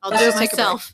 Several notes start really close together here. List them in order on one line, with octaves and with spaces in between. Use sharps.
E5 A5 D#5